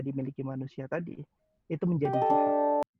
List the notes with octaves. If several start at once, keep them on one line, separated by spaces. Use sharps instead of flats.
G4
D#5
A4
D4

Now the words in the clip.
dimiliki manusia tadi itu menjadi jahat?